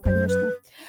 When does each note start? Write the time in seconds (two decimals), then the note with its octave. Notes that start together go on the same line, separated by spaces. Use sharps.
0.05 F#2 C5
0.28 B4